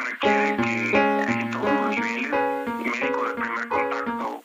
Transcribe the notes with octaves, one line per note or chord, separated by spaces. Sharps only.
G#3 C#4
A#2
G#3 C#4
A#2
G#3 C#4
A#3
C#4 G#4 B4
A#3
C#4 G#4 B4
A#3
C#4 G#4 B4
A#3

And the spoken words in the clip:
requiere que en todos los niveles, médicos de primer contacto,